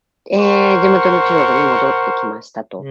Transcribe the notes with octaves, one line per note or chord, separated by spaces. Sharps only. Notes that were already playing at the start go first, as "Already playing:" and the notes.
A#4 C5 F#5 C#6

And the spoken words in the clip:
えー地元の中学に戻ってきましたとう。